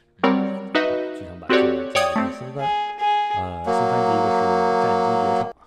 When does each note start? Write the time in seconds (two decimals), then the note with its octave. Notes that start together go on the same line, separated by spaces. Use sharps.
0.23 F#3 G3 C4 A#4 C#5 D5
0.75 D#4 F#4 B4 D#5 E5
1.49 C4 F#4 G4 A4 C#5 D5
1.95 C#5 D5 G5 D#6 G#6
2.16 A3 C4
2.60 G#4
2.99 G#4
3.66 F#3 A#3